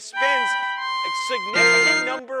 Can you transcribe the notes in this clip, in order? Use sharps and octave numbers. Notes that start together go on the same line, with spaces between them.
G5 B5
C6
F3 A#4 F6 C7
D#4